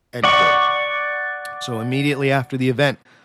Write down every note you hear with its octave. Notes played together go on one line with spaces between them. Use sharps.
D5 F#5 C#6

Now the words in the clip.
End quote. So immediately after the event,